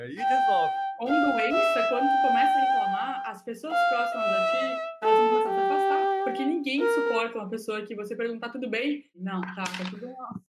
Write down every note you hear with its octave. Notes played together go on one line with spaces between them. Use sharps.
G5
F5
E5
G5
F5
E5
A4
G4
A#4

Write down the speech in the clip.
Aí resolve. Com doença, quando tu começa a reclamar, as pessoas próximas a ti, elas vão começar a se afastar. Porque ninguém suporta uma pessoa que você perguntar tudo bem. Não, tá, tá tudo mal.